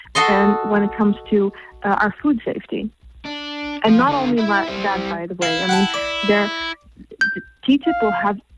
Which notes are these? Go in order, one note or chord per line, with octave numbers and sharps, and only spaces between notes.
F#4 A4 D#5 C6
D4
F3 F5
D3 F4
E4 E5
G3 C5
E4 F5
F#5 G5 A5
D5
G6
F5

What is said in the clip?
and when it comes to uh, our food safety. And not only that, by the way, I mean, there, the TTIP will have